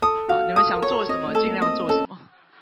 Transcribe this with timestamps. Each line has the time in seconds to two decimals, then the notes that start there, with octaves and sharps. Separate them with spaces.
0.02 A4 D#6
0.28 F#4 F5
0.56 A4 D#6
0.74 A#4
0.82 C#5
0.91 A4
1.09 C4 D#5
1.26 A3
1.35 A4
1.44 A#3
1.62 C4 D#5
1.88 C#4 A4